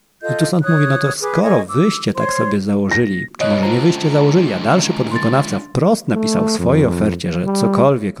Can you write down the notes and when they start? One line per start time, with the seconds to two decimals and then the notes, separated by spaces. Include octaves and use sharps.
0.21 F4 A4 D#5 G6
0.62 C#5 D#6 F#6
1.21 G#4 B4 D6
1.42 A4 D#5 G#5 C#6
1.68 D6 E6
2.15 C5 C#5 C6
2.91 A#6
3.40 F#2 B2 C#5 D#5 F#6
3.63 C#2 D3 F4 C5 A#5
5.11 C6 A6
6.15 A3
6.59 F2
7.45 G3